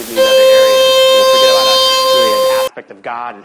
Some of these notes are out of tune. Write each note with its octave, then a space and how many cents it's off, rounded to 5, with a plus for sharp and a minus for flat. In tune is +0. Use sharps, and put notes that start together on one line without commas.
C5 +5